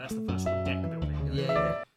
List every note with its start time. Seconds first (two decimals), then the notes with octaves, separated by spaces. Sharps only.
0.11 A3
0.28 F#2
0.46 F#2 E5
0.66 F#2
0.84 E3
1.01 D2
1.20 C#3
1.38 E3
1.49 E5
1.55 D2 D5